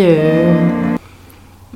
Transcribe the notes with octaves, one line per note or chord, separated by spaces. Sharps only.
F2 D3 F3 A#3 D#5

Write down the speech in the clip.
euh,